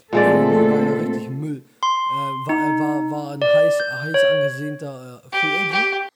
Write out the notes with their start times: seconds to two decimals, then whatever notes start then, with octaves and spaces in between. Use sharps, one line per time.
0.13 A#2 G#3 A3 C4 A4 D5
1.83 C6
2.49 D#4
3.42 D5
3.80 G6
4.14 C#5
5.32 G4
5.72 G4